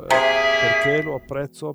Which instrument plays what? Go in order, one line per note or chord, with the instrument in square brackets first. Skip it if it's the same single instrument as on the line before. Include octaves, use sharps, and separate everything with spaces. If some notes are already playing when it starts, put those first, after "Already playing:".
[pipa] C3 [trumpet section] G3 A#3 G#4 [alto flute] E5 [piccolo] B6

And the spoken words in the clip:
Eh, perché lo apprezzo?